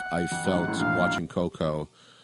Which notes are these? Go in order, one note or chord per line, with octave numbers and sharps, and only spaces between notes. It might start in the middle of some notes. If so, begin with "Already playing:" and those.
Already playing: F#5
F2
F#2
G#1 G#2
A1 A2
A#1 A#2 F5
A#2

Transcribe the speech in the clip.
I felt watching Coco,